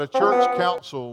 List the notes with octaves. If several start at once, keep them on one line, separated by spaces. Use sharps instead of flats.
C4
F3
C4
B3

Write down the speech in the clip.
a church council